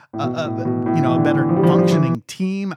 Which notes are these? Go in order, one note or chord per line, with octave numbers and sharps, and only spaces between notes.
A2
B2
A2
B2
A2
E3
D3
E3
F3
G3
F3
G3
F3
E3